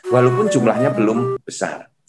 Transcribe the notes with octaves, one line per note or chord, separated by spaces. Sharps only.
F#4
D5
B3
D#5
G#3
G4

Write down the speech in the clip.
Walaupun jumlahnya belum besar.